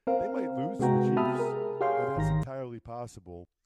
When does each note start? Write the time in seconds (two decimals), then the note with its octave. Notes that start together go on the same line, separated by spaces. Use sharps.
0.07 C4 A#4 F5
0.79 C3 G#3 B3 F#4 G5 A#5
1.16 G4 E5 A5 B5 D#6 F6
1.35 G#4 A#4
1.81 G4 G#4 C#5 F5 G5 C6
2.16 G#1 D#3 A#5 A#6